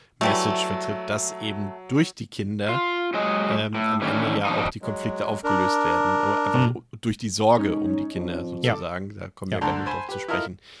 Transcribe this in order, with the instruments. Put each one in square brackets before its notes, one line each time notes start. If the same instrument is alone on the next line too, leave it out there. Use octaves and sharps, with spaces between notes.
[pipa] E3 G3 A3 [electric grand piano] F#3
[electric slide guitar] F4
F#3 G#3 D#5
A2
D#3 E3 A3 C#4 D4
F2 B2 D#3 D4 D#4
[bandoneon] F#3 G#3
D4 A#4
[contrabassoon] G#2 [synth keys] C#4 D#4 C#5
[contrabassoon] F2
[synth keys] A4 D6
[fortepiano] D2 D3 D4 A5 A#5 C6
C5 G#5 B5 C6
G4 B4
E4 F4 A4 A#4 D#5